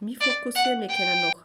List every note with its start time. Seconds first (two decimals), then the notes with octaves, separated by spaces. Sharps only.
0.20 D5
0.55 F#5
0.90 G5